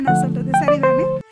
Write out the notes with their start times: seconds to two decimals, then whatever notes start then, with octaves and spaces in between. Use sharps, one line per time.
0.07 D3 F3 A3 F#5
0.54 G5
0.68 D5
0.83 C5